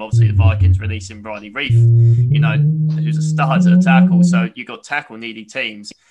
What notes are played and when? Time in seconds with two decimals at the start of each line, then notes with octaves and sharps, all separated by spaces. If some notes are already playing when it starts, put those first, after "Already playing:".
0.13 A#2
0.24 G#2
0.36 F#2
0.61 F#2
1.69 A#2
2.18 B2
2.30 D3
2.42 D#3
2.55 D3
2.67 D#3
3.56 F#3
3.63 F3
3.75 F#3
3.87 F3
4.00 F#3
4.12 F3